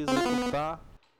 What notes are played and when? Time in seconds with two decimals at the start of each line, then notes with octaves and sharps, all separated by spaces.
0.08 C4
0.17 F4
0.25 B3